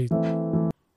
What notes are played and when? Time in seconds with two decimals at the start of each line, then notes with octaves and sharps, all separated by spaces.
0.11 E3 A3 C4
0.53 E3 A3